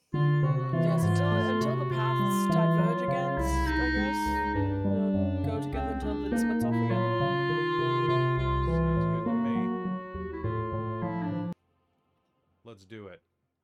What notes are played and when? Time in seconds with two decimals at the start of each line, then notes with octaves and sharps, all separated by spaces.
0.14 D3 F4
0.43 C3 F#4
0.58 F#4
0.73 E3 F4
0.87 F#4
0.97 E4
1.02 G#2 F4
1.31 A3
1.61 C3 F#4
1.90 C3 F4
2.19 G3
2.49 E3
2.79 F#3
3.08 C#3
3.37 C2 E4
3.67 C2 D#4
3.96 G#3
4.26 C#2
4.55 G2 D4
4.84 G3
5.14 F#2
5.44 C#3
5.73 C#2 C4
6.02 C#2 D4
6.32 A#3 D#4
6.61 A#2
6.71 E4
6.90 F#3 F4
7.20 C#3
7.49 D#3
7.79 C3
8.08 C3 F4
8.37 C2 F4
8.67 E3 F4
8.96 A2
9.26 A#3 F#4
9.55 F#3
9.85 F#3
10.14 D#2
10.33 E4
10.44 A2 F4
10.73 A2
11.02 F3 E4
11.22 D4
11.32 F3